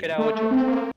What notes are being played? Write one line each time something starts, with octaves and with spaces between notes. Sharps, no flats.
A3
A3
C4
A#3